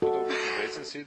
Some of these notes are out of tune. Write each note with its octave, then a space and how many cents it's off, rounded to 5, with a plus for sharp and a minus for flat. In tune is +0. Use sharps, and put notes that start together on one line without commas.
F#4 +0 A4 +0 D#5 +0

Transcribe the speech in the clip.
такое только бифней бейзин? Сидит